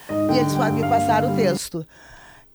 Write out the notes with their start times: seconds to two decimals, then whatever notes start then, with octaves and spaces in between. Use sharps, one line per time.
0.09 G#2 D#5
0.29 D3 G5
0.49 G3
0.55 G5
0.69 G2
0.83 F5
0.88 A#3
1.08 D3
1.28 G3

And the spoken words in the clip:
e eles me passaram o texto.